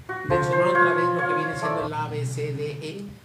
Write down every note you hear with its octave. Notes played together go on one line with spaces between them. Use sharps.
F#4
F3 C5
C5
F4 C#5
F4 C#5
A3 D5